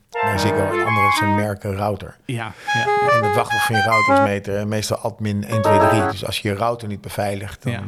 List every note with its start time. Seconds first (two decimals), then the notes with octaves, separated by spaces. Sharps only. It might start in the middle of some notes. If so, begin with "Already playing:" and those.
0.15 A#4 C5 E5 F5 A5
0.33 F#2 D#3 G3 D#4
0.71 F4 A4
0.86 G#5 C6 C#6
1.16 D#4
2.68 G#5
2.86 G#4
3.07 D5
3.23 G#4
3.50 G#5
3.74 G5
3.91 C6
4.09 C#4
5.52 C#5
5.64 D#4 A4 A#5
5.80 E4 G#4 G5
5.98 C#4 F#5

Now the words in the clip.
bij Ziggo en andere zijn merken router. Ja, ja, ja. En dat wachtwoord van je router is meter, meestal admin 123. Dus als je je router niet beveiligt, dan Ja.